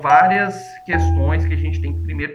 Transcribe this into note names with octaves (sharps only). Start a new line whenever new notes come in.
F#5
E2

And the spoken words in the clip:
várias questões que a gente tem que primeiro